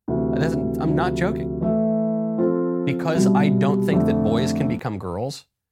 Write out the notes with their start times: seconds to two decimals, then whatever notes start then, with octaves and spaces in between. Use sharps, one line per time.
0.08 D2 C3 E3
0.84 D2 C3 F3
1.61 E3 A3 E4 A4
2.38 F3 C4 F4 A4 C5
3.15 C2 B2 G3
3.91 F2 D3 A3